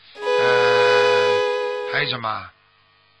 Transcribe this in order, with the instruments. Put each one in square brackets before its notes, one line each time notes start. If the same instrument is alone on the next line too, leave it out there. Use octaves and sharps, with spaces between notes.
[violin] G#4 B4